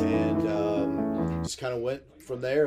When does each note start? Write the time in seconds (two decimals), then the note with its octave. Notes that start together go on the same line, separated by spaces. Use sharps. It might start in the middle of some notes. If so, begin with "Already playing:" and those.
Already playing: F#2 A3 D#4
0.13 E3
0.35 E3
0.56 G#4
0.77 C#4
0.98 A3
1.18 E2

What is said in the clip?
and um, just kind of went from there.